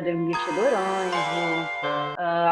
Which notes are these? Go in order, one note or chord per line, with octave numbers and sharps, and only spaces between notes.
F4
G4 A4 B4 A#5 D#6 G#6
D5 F5 G#5 C6
D3 C5